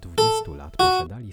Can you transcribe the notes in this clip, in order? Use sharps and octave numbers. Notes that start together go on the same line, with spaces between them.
A4
F#4